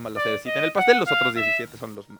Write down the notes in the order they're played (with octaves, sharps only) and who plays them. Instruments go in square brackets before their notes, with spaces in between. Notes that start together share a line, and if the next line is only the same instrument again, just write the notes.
[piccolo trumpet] D5
D#5
F#5
F5
E5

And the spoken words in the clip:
más la cerecita en el pastel, los otros 17 son los